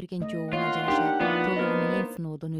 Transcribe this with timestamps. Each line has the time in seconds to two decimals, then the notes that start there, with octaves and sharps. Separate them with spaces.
0.20 A3 D#5
0.53 A#3 F4 C#5 D#5 F#5
0.88 D4 D#4 G4 A#4
1.21 F3 A#3 B3 E4 F4 B4 D5
1.56 A#3 A#4 C5 D#5